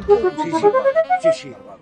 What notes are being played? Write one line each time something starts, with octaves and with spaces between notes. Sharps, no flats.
G#4
F#4
D#4
E4
G#4
C5
C#5
E5
F#5
E5